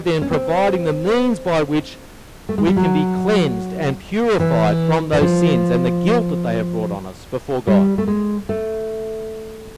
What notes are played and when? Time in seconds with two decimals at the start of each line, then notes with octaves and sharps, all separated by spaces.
0.22 C#4
0.31 C4
2.49 A3
2.58 G#3
2.67 G3
2.76 F#3
4.40 E3
5.13 E3
5.21 F3
7.67 G3
7.98 A3
8.08 G#3
8.49 A3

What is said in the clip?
then providing the means by which we can be cleansed and purified from those sins and the guilt that they have brought on us before God.